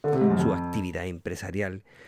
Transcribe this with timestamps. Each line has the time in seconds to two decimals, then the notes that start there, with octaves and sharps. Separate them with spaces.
0.04 D3
0.13 C3
0.21 G#2
0.30 F#2
0.39 F2